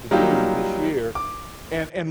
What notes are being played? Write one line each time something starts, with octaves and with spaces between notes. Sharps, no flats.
F#3 G3 A#3 D#4 F4 G4
D6